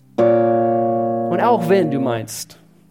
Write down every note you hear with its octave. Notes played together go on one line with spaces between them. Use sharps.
A#2 C#5 D6